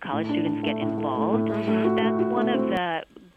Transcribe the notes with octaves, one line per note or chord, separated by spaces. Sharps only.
A2
D4
D4
A3
A2
A3
A3
A2
A3
A3
F#4
A3
F#4
A3
C4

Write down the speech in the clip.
college students get involved, mm-hmm. that's one of the